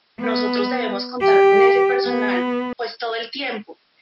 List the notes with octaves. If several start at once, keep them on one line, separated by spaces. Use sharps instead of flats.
B3
G4
B3